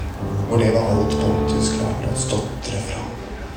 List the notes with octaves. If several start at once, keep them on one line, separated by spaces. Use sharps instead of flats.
G#1 G2
D2 A3
C3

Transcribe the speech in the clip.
Hvor det var alt Pontus klarte å stotre fram.